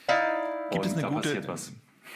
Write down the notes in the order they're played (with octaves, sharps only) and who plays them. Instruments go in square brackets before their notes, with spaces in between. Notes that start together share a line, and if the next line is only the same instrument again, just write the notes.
[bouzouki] D#4 E4 D5 F5